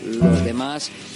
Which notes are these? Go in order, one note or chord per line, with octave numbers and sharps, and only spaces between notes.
F2 E3 G3 E4